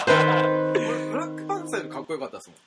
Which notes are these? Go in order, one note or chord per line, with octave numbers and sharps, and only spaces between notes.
D#3 C4 B4 C5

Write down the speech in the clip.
俺ブラックパンサーよりかっこよかったですもん。